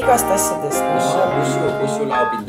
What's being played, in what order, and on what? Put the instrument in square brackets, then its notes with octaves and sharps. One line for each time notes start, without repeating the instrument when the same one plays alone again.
[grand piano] A#1 A#4 F6 [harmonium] D#4 G4
[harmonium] G#3 F5 [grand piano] C4 F4 G4
[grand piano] C#3 E4 F#4
A3
A5 D#6 G#6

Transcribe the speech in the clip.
igast asjadest kus no.. kus su, kus su laopind